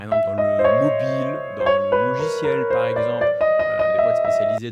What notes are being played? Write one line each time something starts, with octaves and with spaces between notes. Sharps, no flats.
E5
D#5
C5
C#5
C5
C#5
B4
A#4
A#4
C5
D5
D5
D#5
D#5
D#5
E5
E5